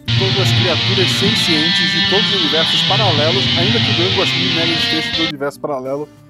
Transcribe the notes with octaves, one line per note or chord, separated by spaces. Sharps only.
A#2
D3
C3
A#2
A#2
A2
A#2
C3
A#2
F3
G3
A3
A#3
G3
G3
F3
A3
G3
E3
D3
E3
C3
A2
A#2
C3
C3
C3
A#2
A2
A#2
A#2
C3
D3
A#3
A#3
C4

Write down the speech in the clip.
Todas as criaturas sencientes de todos os universos paralelos, ainda que o grande Guaxinim negue a existência do universo paralelo